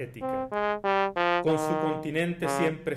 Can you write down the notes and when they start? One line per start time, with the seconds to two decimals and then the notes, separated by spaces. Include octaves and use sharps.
0.21 C4
0.52 G#3
0.84 G3
1.16 F3
1.47 D#3
2.43 C#3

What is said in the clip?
ética. Con su continente siempre